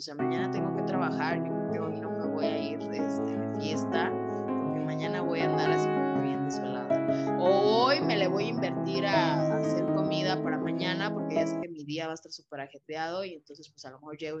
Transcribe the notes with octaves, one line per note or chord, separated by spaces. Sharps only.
C3 F#4
C3
E3
G#3
C3
C3
E3
G#3
A2
A2
G#3
C#4
A2 E4
A2
G#3
C#4
A2
A2
G#3
C4
A2 F#4
A2
G#3
C4
D#3
D#3
G#3
C#4
D#3 F#4
G#4
D#3
F#4
G#3
C#4
C#3
C#3
G#3
C#4
C#3 E4
C#3 E4
G#3 G#4
C#4 F#4
C3
C3
E3
C4
C3
C3
E3
C4
D#3 E4
D#3
D#4
A3
D#4
C4
D#3 D#4
D#3
A3
C4
E3
E3
G#3
C#4
E3 E4